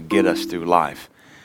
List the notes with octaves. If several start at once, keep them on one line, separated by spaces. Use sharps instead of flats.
G3 B3 D4 E4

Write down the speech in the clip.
get us through life.